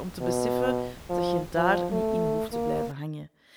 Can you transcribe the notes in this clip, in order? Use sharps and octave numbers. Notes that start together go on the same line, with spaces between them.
B2
F3
F3
A3
A#3